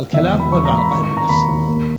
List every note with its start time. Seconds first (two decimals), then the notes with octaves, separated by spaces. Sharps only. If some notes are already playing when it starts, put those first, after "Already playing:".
0.13 E2 E5
0.27 G5
0.33 E1
0.40 B5
0.52 E2 C#6
0.65 A#5
0.72 E1
0.78 B5
0.91 D#3 C#6
1.03 C#6
1.10 D#3
1.17 A#5
1.29 D#2 B5
1.49 D#2
1.68 A#3